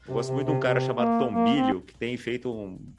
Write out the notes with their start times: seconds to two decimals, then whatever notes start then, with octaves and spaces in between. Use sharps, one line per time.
0.09 C3
0.27 C3
0.45 C3
0.63 C3
0.98 A#3
1.33 A#3
1.57 C4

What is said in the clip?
Eu gosto muito de um cara chamado Tom Bilio, que tem feito um,